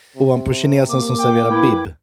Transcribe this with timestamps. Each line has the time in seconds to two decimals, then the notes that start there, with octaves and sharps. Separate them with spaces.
0.16 C3
0.89 A#3 D6
1.19 G5
1.50 E4 B4